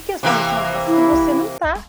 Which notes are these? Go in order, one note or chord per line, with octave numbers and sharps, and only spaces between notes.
C3 E3 A#3
E4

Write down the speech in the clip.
questões são essas que você não está